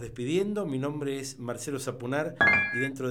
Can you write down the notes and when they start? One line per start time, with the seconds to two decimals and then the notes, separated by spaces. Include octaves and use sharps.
2.41 G#6
2.47 C7
2.53 D7